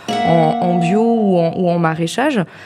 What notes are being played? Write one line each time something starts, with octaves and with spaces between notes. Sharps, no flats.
A#3 E5 F#5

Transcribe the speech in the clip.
en, bio ou en, ou en maraîchage.